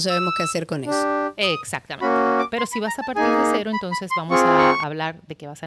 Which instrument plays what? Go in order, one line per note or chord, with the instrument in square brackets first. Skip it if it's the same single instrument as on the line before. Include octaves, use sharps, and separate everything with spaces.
[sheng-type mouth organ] E6
D4 G4
D#6
A#3 C#4 F#4 B5
D6
C6
B5
A#5
A5
A#3 D#4 G#4 G#5
B5
B5
C6
C4 F4 G#4 C#6
C#6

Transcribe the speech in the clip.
sabemos qué hacer con eso. Exactamente. Pero si vas a partir de cero, entonces vamos a hablar de que vas a